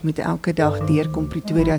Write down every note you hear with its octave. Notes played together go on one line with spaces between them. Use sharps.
G2 A4 D5
D#3 C5 D6
D2
G#3
G#1 F3 E4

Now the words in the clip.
moet elke dag deurkom Pretoria